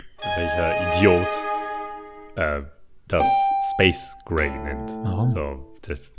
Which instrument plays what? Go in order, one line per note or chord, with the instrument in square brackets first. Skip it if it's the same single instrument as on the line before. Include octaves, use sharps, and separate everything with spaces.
[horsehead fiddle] D#4 G#4 [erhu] D#5 [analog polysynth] G#5
[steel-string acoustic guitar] G5
A2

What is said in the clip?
welcher Idiot äh, das Space Gray nennt. Warum? So, das